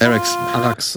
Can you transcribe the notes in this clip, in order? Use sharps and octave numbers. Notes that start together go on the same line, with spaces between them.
E4
F4